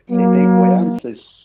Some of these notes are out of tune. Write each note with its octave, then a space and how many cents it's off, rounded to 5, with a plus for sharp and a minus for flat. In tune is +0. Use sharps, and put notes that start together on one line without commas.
F#3 +0 A#3 +20